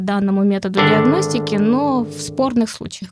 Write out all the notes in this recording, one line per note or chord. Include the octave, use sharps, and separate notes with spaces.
G#1 D3 D4